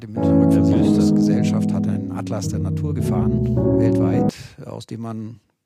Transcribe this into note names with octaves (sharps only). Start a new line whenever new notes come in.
F#2 E3 A3 C#4
D#3 G#3 B3 D#4
G#2 E3 G#3 B3
G#2 F#3 C#4
F#2 D#3 A3
C#2 B2 A3
A2 F#3 C#4
D#3 G#3 B3